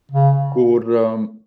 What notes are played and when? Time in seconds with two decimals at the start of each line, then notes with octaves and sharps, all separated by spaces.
0.12 C#3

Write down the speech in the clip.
kur um,